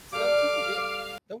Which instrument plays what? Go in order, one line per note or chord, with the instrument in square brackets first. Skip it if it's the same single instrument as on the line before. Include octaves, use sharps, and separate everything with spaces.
[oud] G3 A4 [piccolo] F5 [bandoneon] D6